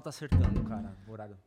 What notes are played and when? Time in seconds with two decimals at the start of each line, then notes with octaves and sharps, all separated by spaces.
0.32 F2
0.44 G2
0.56 A3